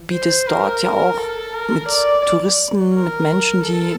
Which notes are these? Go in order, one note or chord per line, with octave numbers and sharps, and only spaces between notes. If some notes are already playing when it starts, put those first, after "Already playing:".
C5
A#4
A4
A#4
D5
A#4
A4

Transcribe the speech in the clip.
bietest dort ja auch mit Touristen, mit Menschen, die